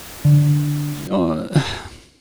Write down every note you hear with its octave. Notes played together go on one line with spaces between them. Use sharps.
D3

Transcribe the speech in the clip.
Ja,